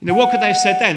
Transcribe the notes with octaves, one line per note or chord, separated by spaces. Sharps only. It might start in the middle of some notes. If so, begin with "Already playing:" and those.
F#5